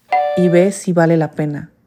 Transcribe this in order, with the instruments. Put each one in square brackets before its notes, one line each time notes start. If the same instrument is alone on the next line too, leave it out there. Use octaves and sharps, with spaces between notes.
[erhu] D5 [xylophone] F#5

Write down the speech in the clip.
y ve si vale la pena